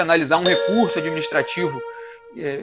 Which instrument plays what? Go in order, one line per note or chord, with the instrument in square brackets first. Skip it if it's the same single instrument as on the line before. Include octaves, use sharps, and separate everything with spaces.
[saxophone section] A#4 [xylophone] C#5